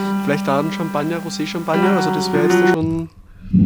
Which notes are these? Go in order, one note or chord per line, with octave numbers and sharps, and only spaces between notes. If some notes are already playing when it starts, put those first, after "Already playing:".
Already playing: G3
G3
F#3
F3
F#3